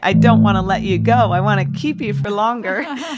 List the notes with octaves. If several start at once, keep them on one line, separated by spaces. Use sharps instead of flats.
A2 E3 A3
A1
A2 E3 A3
C#3
F3 G#3
C#3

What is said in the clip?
I don't want to let you go. I want to keep you for longer.